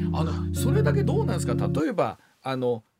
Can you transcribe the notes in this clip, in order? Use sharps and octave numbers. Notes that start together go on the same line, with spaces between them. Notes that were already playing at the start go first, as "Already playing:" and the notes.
Already playing: F2 E3 G3 D4 F4
C#3 F3 C#4 F4
C#3 F3 C#4 F4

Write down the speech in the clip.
あのそれだけどうなんですか？例えばあの